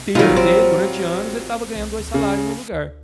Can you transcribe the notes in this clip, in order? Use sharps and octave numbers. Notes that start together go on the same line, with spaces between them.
D#3 F#3 G3 D#4 F4
C4
C#3